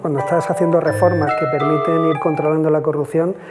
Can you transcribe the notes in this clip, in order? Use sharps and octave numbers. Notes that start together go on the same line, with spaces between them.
D5 G5 B5
G#2 C5 A6
D#5 F#5 E6 C7
G#4 E5 D6
G5 G#5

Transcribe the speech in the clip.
cuando estás haciendo reformas que permiten ir controlando la corrupción,